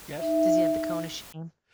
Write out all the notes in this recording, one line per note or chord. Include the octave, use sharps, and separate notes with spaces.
D#4 E5